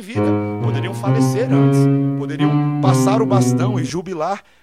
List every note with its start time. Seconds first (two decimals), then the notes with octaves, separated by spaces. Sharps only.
0.15 G#2
0.60 A#2
1.05 C3
1.50 C#3
2.39 D3
2.83 C3
3.29 B2